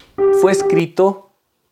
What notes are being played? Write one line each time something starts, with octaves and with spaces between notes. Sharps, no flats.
G4
G4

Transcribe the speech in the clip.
fue escrito